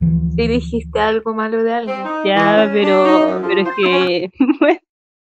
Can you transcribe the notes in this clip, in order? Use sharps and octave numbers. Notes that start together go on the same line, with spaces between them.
D2 E3 F3
C4
D#4
E3
C#4
D4
D#4
F#2
F3
C5
C#4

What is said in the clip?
Si dijiste algo malo de alguien. Ya, pero, pero es que fue,